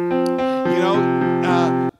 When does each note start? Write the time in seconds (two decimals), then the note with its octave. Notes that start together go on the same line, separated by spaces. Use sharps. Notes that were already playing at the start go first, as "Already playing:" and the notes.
Already playing: F3
0.11 C4
0.38 C4
0.65 F3
0.94 C3
1.21 F3
1.48 C3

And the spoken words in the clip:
you know, uh,